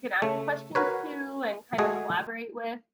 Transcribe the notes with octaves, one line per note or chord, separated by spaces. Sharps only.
C#3 A3
F#4 A#4 B4 C#5
G#3 A3 F#4 G#4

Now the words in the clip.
can ask questions to and kind of collaborate with.